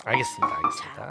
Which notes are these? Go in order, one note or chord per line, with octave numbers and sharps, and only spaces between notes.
A#5
C#6
D6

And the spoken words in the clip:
알겠습니다. 자, 알겠습니다.